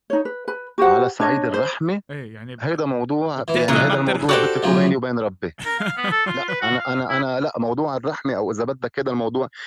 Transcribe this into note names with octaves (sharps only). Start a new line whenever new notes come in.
D#4 C#5
B4
B4 B5
F#4 G4 C5 F#5
D4 C#5 D#5
C5
E3
C#3 E3 A#5
F#4 G4 A4 C5 D5
D2 F3 F#3
A#4
F5
B3
A4
F4
B4
F#4
F5
E4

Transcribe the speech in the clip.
على صعيد الرحمة. إيه يعني هيدا موضوع يعني هذا الموضوع. بتركه بيني وبين ربي. لا أنا أنا أنا لا موضوع الرحمة أو إذا بدك هذا الموضوع